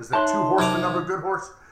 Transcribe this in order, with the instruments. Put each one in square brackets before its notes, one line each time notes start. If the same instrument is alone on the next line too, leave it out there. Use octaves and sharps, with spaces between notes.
[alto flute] D#4 [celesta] C#5 E5 [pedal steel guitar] A5 C6 F#6
[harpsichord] F#2 C3 D6 [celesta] G#6 F7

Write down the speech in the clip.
Is that two horse the number good horse?